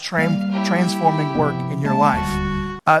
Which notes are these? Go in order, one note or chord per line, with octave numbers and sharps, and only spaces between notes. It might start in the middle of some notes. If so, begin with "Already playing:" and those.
G3 A#3 F5
E4 G4
C3 F3 B3
G#3 A#3 A5
D#1 D2 G3 F#4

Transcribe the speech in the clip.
tra- transforming work in your life. Uh,